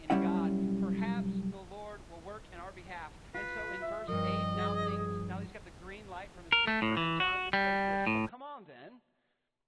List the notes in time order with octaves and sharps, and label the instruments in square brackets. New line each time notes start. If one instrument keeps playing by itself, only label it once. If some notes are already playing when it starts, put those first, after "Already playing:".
[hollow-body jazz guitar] B1 G2 G3 C#4 E4 F#5
[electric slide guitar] F4 [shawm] B4
[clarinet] E5
[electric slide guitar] G2 F3 [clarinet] A#4 [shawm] D#5
[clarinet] G#4
[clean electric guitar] A#4
A3
A2
E3
F#4
G3
A2